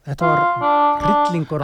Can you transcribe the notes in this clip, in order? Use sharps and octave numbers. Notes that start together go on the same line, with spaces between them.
F4
D4
D4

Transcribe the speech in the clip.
þetta var hryllingur